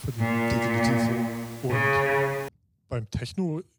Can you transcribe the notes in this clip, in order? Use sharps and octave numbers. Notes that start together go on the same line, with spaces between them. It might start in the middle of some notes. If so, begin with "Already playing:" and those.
A#2
C#3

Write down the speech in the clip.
verdienen. Definitiv. So, und beim Techno